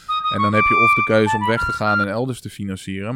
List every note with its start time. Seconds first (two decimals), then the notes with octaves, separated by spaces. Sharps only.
0.08 D#6
0.23 D#6
0.38 C#6
0.52 D6
1.26 A5
1.40 B5
1.56 F6
1.85 F6